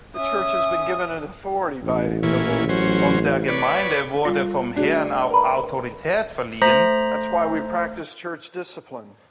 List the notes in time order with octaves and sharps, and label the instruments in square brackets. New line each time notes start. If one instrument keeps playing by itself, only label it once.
[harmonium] C#4 E5 [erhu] D#6
[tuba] A1
[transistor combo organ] A#2 E3 C#4
F#3 C#4 C5
B4 C#5 D5
[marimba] G3 [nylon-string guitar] F4
[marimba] A3 F#4 G#4 [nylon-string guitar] D4
[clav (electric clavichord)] A#4 B4
[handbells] A3 C5 A#5 A#6 B6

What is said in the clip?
The church has been given an authority by the Lord. Und der Gemeinde wurde vom Herrn auch Autorität verliehen. That's why we practice church discipline.